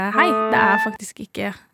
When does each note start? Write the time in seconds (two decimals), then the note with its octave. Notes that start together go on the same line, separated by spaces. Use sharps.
0.13 A3 D#6
0.53 A5